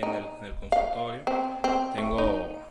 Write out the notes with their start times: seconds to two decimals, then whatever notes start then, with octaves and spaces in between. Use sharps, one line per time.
0.03 D#4
0.72 F5
1.27 C4
1.64 C4
1.98 A3
2.18 D#4